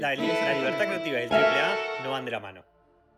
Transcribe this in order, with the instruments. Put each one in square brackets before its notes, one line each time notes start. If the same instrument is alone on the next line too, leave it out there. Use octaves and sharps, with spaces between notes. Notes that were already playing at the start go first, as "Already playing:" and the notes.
[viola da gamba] E4 A4 B4
E4
[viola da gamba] F#4 A4 A#4 [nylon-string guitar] E5 F5 G#5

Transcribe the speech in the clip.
La, tiene que ser la rentable libertad creativa y el AAA no van de la mano.